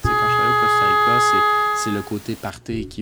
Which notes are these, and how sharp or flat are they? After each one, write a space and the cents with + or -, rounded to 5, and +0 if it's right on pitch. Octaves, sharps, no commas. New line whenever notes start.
G#4 +15